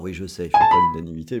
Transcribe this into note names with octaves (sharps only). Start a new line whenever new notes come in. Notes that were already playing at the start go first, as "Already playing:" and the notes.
G#5
A5
B5